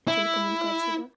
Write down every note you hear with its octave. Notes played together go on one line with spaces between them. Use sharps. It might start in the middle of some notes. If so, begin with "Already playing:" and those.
E4